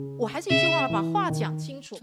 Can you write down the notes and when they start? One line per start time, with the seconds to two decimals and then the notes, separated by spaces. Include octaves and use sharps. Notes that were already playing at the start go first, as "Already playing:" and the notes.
Already playing: C#3
0.50 C#3 E5
0.90 E3
1.30 D#3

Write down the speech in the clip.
我还是一句话嘛，把话讲清楚嘛。